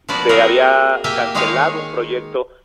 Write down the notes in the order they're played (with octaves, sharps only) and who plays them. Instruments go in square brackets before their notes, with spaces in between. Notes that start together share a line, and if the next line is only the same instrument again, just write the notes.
[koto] F3 A#3 B3 F#4 B4 D5
C4 F#4 G#4 A#4 D5
A#3 G4 E5 G5 G#5
D#3 G#3 D#4 C#5 F5 G#5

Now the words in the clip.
se había cancelado un proyecto